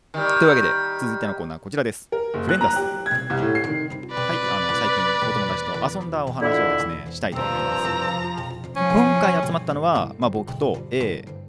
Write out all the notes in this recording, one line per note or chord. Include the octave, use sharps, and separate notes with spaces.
D#3 G3
A#4
F#1
F#6
A#5
G4
G#6
C2
A2
C7
D#3
B4 D5
F2 D3 E4
G2 F3 C4 A#5 E6
F3 C#4